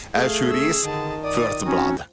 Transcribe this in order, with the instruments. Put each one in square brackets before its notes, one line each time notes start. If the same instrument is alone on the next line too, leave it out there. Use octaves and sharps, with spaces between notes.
[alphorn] A3 [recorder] G#4 [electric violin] F5
[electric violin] C#4 E6
[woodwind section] D3 [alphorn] D#3 [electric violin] D#5 A5
[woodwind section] D5 [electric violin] D#6
[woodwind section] C4 D#4 F#4 [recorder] C#4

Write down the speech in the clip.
Első rész, First Blood.